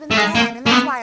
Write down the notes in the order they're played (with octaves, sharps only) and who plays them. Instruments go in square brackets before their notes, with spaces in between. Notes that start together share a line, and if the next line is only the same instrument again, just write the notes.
[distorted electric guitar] A3
G#3
A#3
A#3
B3